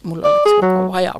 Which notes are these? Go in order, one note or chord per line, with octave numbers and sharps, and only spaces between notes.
D5
G#4
F#3